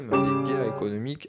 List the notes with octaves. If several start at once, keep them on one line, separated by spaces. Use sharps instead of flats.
C#3 G3 G4 D6 E7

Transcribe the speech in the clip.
même des guerres économiques